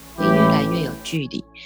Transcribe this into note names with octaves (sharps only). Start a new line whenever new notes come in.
A1 A2 E3 E4 G4